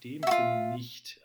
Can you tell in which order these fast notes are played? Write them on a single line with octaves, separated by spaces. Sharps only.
E5 F#4 F4